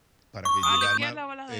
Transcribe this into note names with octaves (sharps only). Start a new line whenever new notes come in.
C#6
D#6
G6